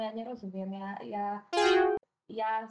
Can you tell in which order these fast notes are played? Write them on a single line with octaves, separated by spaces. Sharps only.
F4 G#4 G5 F#4